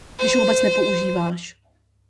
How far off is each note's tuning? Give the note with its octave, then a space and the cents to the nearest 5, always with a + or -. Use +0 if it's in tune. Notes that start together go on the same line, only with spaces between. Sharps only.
C5 -25